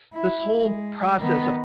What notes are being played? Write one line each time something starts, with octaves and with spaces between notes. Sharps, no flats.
E4
G#3
D#3 B3